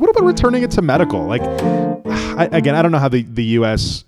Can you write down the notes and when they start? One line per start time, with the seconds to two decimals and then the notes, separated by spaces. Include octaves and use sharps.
0.18 E3 A3
0.95 D4 E4 A5
1.38 D#2 C4
1.61 D3 F3 A3 A#3 D4
2.05 A3 D#4 A4 B4
2.51 A3 F4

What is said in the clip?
What about returning it to medical? Like, I, again, I don't know how the the U.S.